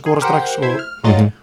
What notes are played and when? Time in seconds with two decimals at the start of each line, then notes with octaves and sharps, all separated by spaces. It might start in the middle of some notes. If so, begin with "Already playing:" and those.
0.06 G#4
0.21 G4 A#4 C5 F#5 G5
0.62 E4 C5 E5 G#6
0.79 F6
1.04 G1 A#2 F#3 F4 D#5 A6